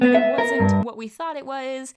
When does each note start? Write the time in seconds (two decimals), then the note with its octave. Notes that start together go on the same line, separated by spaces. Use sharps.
0.01 B3
0.14 E5
0.38 A#4
0.60 G2